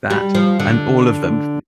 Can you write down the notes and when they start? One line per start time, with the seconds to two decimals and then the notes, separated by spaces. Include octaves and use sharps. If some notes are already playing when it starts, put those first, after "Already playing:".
0.10 G3
0.35 F3
0.59 D3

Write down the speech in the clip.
that. And all of them